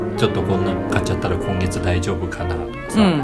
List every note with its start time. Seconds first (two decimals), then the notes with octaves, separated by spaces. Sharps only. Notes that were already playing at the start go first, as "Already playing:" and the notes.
Already playing: G#2 F#3 F#4
0.16 G#4
0.41 G#2 F#3
0.53 F4
0.65 C#4
0.77 D#4
0.90 B2 G#3
1.39 B2 G#3